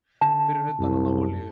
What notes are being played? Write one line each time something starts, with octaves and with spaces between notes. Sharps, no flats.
D3 A5
C2 F#2